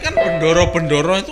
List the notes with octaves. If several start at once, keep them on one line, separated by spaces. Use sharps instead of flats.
C5 E5